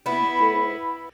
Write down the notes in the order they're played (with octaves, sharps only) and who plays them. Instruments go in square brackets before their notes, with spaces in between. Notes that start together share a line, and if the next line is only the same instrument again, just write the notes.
[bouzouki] B3 E4 [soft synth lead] B5